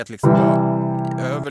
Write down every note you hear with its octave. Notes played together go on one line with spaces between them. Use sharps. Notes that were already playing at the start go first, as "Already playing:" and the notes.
C3 E3 G3